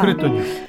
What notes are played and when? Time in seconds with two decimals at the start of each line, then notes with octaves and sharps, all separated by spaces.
0.05 A#3
0.12 D#3
0.19 D#4
0.25 F#4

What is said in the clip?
그랬더니요.